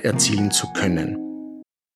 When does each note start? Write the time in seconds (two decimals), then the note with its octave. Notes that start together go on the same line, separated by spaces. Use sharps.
0.12 C3 F3 A3 A#3
0.38 F#5 G#5
0.75 C4 D#4